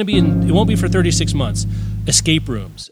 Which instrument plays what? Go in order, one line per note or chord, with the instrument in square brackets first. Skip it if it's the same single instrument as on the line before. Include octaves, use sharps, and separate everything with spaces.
[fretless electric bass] G#1 F3 C#4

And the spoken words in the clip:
to be in. It won't be for thirty six months. escape rooms